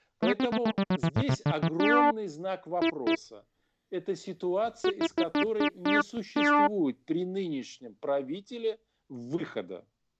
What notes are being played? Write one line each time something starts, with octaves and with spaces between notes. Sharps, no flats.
A3
B3
C4
A3
A3
G3
F#3
E3
A2
C3
D3
E3
D4
E4
E4
F#4
E4
E4
D4
D4
D4
D4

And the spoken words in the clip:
Поэтому здесь огромный знак вопроса. Это ситуация, из которой не существует при нынешнем правителе выхода.